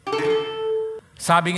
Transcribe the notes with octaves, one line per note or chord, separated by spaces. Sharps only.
G4
A4
D#3
F3
A4